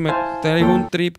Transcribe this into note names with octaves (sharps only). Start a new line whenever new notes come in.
E4 C5 F5 G#5 A5
D#2 A#3 F4 A4 C#5 G5